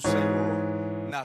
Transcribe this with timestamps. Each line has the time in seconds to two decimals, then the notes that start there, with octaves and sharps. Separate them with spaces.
0.04 G#2 E3 G#3 C#5